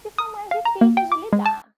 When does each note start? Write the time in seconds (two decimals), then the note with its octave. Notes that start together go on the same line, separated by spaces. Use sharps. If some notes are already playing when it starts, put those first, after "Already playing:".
0.18 D#6
0.51 F5
0.65 A#5
0.81 A#3
0.97 G5
1.12 D6
1.33 G#3
1.46 A5